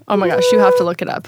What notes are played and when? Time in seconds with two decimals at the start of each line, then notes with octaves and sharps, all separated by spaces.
0.13 G#4
0.22 F4
0.31 B4